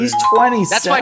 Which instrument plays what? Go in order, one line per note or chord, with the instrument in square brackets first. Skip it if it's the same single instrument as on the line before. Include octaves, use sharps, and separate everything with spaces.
[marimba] G#5
C6
B5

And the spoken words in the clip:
He's and- 20. That's my